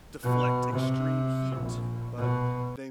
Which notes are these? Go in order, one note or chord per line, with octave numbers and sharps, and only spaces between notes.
B2
C3
A#1
B2